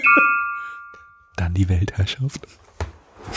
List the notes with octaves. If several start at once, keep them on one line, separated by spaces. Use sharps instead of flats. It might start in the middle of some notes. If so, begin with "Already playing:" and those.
D6 F6 C#7 D#7 E7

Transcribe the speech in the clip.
Dann die Weltherrschaft.